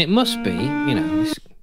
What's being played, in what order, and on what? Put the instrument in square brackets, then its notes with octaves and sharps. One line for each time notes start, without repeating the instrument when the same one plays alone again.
[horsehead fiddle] A#3
D4
D#4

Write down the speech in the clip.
it must be, you know, this is